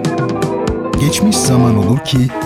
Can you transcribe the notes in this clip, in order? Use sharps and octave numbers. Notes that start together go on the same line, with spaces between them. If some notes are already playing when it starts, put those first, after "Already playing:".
Already playing: A2 E3 G3 B3
F4
G4
B4
A4
C5
B4
E2 B2 A3 C4 G4
F4